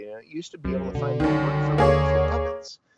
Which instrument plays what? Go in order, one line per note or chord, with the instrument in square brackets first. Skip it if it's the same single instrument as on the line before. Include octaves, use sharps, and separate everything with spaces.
[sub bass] C2 [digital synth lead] F#2
[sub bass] B2 [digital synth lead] D3
[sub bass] C2 [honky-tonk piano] F#2 D#3
[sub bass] D#2 [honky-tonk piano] A#3 G#4 C#5